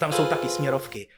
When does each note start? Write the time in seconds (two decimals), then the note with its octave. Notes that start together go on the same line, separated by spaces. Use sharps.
0.11 F4 G#4 A4 B4 C5 D#5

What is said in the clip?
tam jsou taky směrovky.